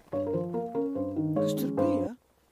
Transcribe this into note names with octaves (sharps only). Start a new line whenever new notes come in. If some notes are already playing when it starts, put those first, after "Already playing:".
G2 C#5
A#4
F3 C5
A#3 A#4
C#4 A#4
G2 C5
D#3
G#3 C#5
C#4
G2 C5